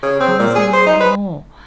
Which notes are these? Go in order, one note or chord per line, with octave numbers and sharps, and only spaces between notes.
C#3
C4
A#2
G#4
C5
D#4
B4